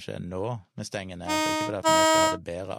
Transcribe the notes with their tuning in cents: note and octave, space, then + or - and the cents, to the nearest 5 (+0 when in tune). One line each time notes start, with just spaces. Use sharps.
D#4 -5
D#4 +40